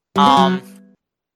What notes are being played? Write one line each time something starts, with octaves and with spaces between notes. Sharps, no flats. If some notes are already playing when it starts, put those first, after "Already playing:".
G3
C4
F#3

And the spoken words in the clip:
Um,